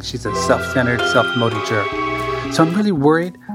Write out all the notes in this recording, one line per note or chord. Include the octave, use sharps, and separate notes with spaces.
F2 G4 E5 C6
F6
F4 G4 F5 D#6 G7
C#3 G#3 G4 G#4 E5 C#6